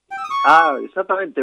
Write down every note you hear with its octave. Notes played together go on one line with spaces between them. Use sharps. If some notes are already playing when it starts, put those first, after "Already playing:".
G5
E6
D#6
C#6